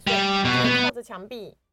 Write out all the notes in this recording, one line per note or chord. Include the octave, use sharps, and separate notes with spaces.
G3
B2
B3